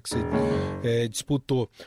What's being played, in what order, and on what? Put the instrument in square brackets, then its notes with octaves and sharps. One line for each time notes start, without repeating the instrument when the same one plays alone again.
[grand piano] E1
D#2 C#3 G#3 C#4
F#1